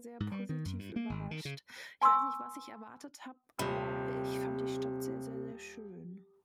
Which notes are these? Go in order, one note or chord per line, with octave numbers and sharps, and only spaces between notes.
G#2
G3
D#3
F#2
G2
A#3
G#1
D#3
C#3
G#5 C6 C#6 E6
D#1 C3 G4 B5